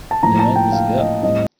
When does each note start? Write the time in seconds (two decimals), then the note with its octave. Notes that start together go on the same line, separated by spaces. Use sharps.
0.11 A5
0.23 A2 F3 A#3 A#5
0.39 A5
0.56 G5
0.72 F5
0.98 D#5
1.23 A2 G3 C4 D#5